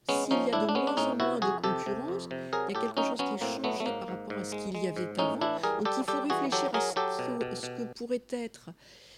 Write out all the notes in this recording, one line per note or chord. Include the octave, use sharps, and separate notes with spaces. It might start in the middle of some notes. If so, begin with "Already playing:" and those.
G#3 B3 C#4
F3 C#4 D#4
A2 D4 E4
D4
G#3 B3 C#4
D4
A2 C#4 D#4
C3 E4 F#4
F2 F#4 G#4
C3 G4 A4
C3
F2
C3
F#3 G#4 A#4
A2 G4 A4
F#3 C#4 D#4
F#3 B3 C#4
A2 A#3 C4
F#3 A3 B3
A3
G#2 A#3
G#2
G#2
G#3
G#3
G#2
A2 C#4 D#4
E3 D4 E4
G3 G#4 A#4
G3 G4 A4
G3 G4 A4
E3 F#4 G#4
F#3 G4 A4
F#3 G#4 A#4
F#3 G4 A4
B2
B2
B2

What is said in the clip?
S'il y a de moins en moins de concurrence, il y a quelque chose qui est changé par rapport à ce qu'il y avait avant. Donc il faut réfléchir à ce, que pourrait être